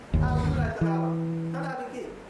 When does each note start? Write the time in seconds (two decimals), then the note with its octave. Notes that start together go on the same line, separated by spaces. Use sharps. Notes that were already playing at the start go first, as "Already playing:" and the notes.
0.14 G1 D#2
0.81 E3